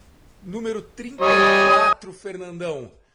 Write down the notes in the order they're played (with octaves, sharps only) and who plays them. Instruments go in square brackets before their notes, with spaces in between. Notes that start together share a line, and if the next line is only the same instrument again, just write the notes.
[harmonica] G3 C#5 [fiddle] D#5 G#5 [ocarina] D#6